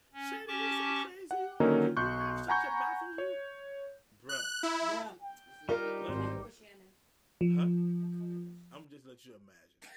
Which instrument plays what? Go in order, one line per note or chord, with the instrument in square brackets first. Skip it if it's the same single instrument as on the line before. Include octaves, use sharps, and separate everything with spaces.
[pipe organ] C#4
C#4 G4 A5 C#6 D6
[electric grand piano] F#5
D3 D#3 F#3 A#3 C#4 D#4
B1 C6 C#6 F#6 G6
F#5 G#5 A#5 B5 C#6 G6
C#5
[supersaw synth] F#6
E4
[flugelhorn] G5
[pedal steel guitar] G3 D#4 G4 [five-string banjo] F4 A#4
[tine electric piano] G#1 [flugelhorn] C5
[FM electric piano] F3